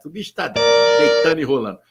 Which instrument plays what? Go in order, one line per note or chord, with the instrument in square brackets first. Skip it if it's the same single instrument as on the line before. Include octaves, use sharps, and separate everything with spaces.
[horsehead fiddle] A#4 [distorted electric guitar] D5